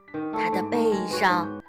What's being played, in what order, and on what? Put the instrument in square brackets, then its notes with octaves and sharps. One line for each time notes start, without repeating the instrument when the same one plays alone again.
[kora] D#3
A3 E4 A4
G#2
D#3 A3
G#3
B3 F#4 C#5
G#2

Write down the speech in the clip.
他的背上